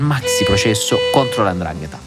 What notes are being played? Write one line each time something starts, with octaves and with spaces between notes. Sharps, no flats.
B4
B4